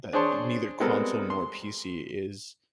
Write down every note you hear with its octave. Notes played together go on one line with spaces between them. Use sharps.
D4 G#4 C5 C#5 A5 C6
G3 G#3 B3 C4 A4 A#4
C6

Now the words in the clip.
that neither console nor PC is